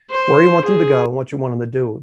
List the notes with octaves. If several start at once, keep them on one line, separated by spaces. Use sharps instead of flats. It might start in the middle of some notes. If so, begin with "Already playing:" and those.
C5
G#4